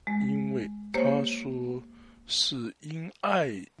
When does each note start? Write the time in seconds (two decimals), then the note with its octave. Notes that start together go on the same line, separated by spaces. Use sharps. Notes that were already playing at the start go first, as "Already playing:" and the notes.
0.07 G#3
0.94 A#3 G4 C5 C#5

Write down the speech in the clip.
因为他说是因爱